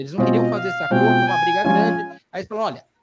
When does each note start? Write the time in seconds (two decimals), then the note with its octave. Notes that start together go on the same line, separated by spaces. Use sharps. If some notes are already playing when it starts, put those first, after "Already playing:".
0.18 B2 G#3 C4 F4 D#5
0.55 F5
0.90 B2 G#3 C4 F4 G5
1.27 G#5
1.64 F3 G#3 C#4 F4 G#5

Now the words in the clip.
Eles não queriam fazer esse acordo, foi uma briga grande. Aí eles falaram: olha,